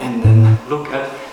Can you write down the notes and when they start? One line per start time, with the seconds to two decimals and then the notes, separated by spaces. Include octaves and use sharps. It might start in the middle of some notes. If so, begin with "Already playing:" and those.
0.24 G#2
0.28 A2